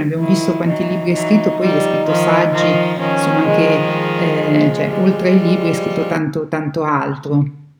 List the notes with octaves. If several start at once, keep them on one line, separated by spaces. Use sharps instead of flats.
D#3 F3 E4
E3 F#3 D#4
E3 F#3 D#4
F3 G3
D#3 F3
D#3 F3
D#3 F3 C#4
G#3
G#3
F3 G3
G#3